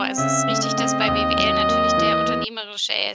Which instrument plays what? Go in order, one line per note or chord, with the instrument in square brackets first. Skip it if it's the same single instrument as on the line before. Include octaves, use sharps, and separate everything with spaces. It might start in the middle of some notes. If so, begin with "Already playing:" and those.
Already playing: [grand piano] C4
[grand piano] C#3 [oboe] E5
[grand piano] A3
[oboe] D#5
[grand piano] C4
[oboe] E5
[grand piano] D#2 [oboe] D#5
[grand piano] F#3
A#3
E3
B3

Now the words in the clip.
Also es ist richtig, dass bei BWL natürlich der unternehmerische